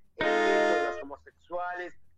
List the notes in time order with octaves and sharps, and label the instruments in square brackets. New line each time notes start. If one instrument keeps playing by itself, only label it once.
[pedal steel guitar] G#3 D#4 [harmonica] F4 [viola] A4 [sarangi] D#5